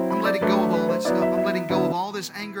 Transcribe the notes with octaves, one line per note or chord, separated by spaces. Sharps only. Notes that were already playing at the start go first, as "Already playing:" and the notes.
Already playing: F#3 C4 E4
B5
D5
F#3 A3 D4 B4
B4
C5
F#3 B3 E4 D5
E5
E5
D3 F#3 B3 E4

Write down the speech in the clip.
I'm letting go of all that stuff. I'm letting go of all this anger.